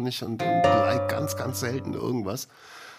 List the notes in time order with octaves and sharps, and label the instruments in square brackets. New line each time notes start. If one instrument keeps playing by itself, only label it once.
[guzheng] F3
[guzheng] G2 D5 A#5 [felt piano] C#5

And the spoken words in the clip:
nicht und, und like ganz, ganz selten irgendwas.